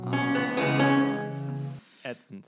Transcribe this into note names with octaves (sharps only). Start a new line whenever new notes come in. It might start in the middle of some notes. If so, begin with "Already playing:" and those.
Already playing: B2 F#3
C#4
B3
C#3 E3 G#3 B3
C#4